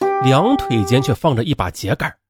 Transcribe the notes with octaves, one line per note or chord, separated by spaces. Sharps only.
G4